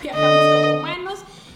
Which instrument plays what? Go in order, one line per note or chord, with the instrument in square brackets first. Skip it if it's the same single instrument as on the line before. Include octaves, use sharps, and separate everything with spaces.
[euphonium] D3 [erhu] D#5